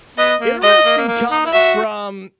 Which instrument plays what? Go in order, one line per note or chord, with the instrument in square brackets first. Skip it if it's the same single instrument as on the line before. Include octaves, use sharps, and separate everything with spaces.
[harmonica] B3 [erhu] D#5
[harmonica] A#3
[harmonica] G#3 [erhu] D#5
[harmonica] A#3
A#3
A#3
D#4
E4
[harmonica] F#4 [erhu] E5